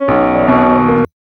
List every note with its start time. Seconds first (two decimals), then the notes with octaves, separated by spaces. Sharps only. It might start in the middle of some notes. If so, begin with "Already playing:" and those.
Already playing: C#4
0.08 B1
0.48 B2
0.88 A#3